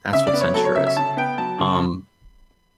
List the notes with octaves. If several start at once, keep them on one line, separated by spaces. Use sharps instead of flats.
C#3 E5
D5
B3
C#5
F#3 A4
C#5
C#3 E5
E5
C#3 A5
B3 G5
F#3 A5
C#3